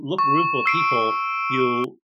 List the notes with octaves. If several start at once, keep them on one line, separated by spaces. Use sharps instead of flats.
C#6
E6 C7 D7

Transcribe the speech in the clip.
look at a room full of people, you